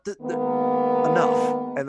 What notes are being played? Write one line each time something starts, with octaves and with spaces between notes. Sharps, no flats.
D#3 G#3 A#3 B3